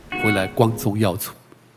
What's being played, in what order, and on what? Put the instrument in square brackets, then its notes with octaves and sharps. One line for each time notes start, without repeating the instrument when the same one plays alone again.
[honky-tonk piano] D#3 G#3 B3 F4 [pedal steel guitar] F#4
[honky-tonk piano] D#3 G#3 B3 F4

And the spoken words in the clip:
回来光宗耀祖。